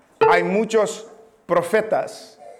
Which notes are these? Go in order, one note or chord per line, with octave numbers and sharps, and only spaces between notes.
A4 A#4 A5